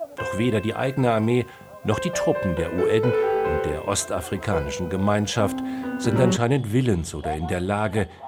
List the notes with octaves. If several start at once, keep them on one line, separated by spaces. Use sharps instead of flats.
C5
C5
D5
C5
B4
A4
B4
A4
G4
C5
B4
C4
B3
G3
F#3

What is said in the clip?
Doch weder die eigene Armee noch die Truppen der UN und der ostafrikanischen Gemeinschaft sind anscheinend willens oder in der Lage,